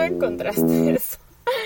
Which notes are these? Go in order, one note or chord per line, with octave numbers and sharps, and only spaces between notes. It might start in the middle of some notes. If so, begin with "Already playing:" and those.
Already playing: F2
E2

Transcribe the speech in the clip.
encontraste eso.